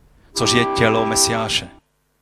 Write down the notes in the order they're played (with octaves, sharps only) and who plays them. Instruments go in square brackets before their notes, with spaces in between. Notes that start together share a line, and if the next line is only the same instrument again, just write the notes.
[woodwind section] C4 D4 E4 G4